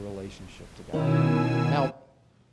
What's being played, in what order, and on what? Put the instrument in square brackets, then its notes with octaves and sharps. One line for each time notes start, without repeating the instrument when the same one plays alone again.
[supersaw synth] B2 G#5 E6 [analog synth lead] D#3 [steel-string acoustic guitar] C#4 D#4 E4